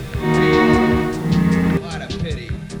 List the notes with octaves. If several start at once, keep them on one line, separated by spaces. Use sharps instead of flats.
D#2 D#3 A#3 D#4 F#4
F2 D#3 G#3